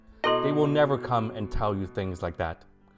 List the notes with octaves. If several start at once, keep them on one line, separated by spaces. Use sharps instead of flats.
B2 E4 A4 D#5 C6